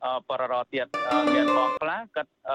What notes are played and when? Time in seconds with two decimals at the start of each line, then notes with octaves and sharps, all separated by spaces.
0.94 D5
1.11 D4
1.27 D5
1.48 C5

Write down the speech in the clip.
បររទៀតមានបងខ្លះកាត់